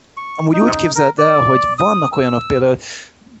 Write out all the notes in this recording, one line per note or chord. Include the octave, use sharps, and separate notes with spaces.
C#6
D#4
A#4
D5
D#6
E6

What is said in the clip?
Amúgy úgy nem. képzeld el, hogy vannak olyanok például,